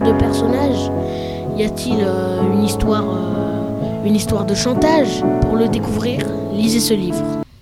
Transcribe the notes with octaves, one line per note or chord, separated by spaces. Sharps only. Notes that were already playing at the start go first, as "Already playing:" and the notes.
F#2 C#3 G#3 B3 F#4
F#2 C#3 G#3 B3 F#4
E3 G#3 B3 F#4
E3 G#3 B3 F#4
G#2 F#3 C#4 F#4 A4
G#2 F#3 C#4 F#4 A4
A2 G#3 C#4
A2 G#3 C#4
A2 E3 A3
A2 E3 A3
B2 F#3 A3 D4 F#4
B2 F#3 A3 D4 F#4
G#2 E3 A3 C#4
G#2 E3 A3 C#4
D3 A3 E4
D3 A3 E4